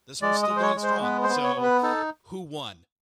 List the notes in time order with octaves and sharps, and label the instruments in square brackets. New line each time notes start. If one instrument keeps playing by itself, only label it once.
[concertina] G#3 D5
D#5
G#3
C5
C#5
G#3
C5
B3 B4
C5
B3
C#5
B3
B4
D#4 A4